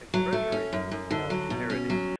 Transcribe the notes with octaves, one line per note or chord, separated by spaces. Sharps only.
F#3
A3
C#4
F#2
F#2
D3
F#3
B2
C#4
F#3